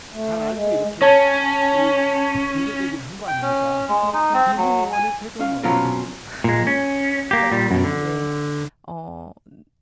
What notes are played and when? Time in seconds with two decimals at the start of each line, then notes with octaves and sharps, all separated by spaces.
0.13 A3
0.56 G#3
1.02 C#4 C#5 A5 G#6
3.27 G5
3.42 C#4
3.88 G#3
4.14 D#4
4.34 C4
4.58 F#3
4.93 G#5
5.39 C#4 F5
5.63 B2 F#3 C4 C#4 F4 A#4
6.44 A#2 G#3
6.67 C#4
7.31 A#3 G4
7.52 A#2 G3
7.71 F#2 B2
7.84 D3